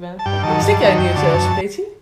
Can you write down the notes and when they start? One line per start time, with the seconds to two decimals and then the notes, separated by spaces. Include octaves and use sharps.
0.19 A5
0.26 G2 G5
0.43 D#3 F#3 A5
0.62 G2
0.80 D#3 F#3
0.98 F#2 G5
1.16 D3 F#3 A5
1.34 F#2 A5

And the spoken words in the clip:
ben. Slik jij nu eens eh, suppletie?